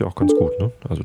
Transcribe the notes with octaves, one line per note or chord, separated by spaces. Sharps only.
D4
A4
B4